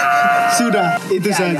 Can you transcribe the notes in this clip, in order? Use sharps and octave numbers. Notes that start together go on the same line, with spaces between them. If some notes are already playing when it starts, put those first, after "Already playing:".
Already playing: F5
D#5
F5